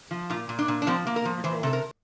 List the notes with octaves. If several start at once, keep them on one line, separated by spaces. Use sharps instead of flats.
F3
A#2 F4
A#2
D4
A#2
D4
F3 C4
A#3
A#4
F3
E3 C5
C3 A4
A#4